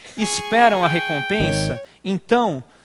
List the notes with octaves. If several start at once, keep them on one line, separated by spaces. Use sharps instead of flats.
G#4 C#6
G5
G#1 D#3 C#5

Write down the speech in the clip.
esperam a recompensa, então